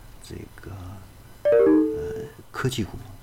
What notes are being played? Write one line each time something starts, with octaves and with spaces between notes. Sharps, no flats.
D5
A#4
G4
D#4
A4